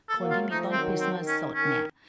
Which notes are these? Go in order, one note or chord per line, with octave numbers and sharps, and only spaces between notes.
A4
F#3 A#3
F4
F3 A3
D#4
D#3 F#3 C4
C4
D#3
C#4
D#3 C#4